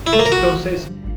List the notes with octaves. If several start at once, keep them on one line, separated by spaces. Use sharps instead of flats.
E4
A3
A#3
A#4
F#4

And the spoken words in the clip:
Entonces,